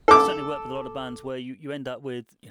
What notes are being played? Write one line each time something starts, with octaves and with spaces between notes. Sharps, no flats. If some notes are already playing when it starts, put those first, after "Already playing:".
A4 D6